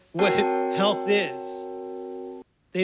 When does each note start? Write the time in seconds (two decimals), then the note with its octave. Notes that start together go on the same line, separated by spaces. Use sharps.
0.19 C4 F#4 A#4 C#5 G5 A5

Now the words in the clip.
what health is. They